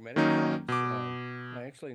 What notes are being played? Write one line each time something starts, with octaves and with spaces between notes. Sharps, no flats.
D#3 F#3 A#3 C#4 D#4
B2 D6